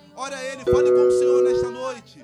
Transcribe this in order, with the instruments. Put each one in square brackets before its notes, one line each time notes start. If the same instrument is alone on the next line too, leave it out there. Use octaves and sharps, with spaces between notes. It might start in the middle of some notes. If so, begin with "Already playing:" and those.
[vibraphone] F#4 B4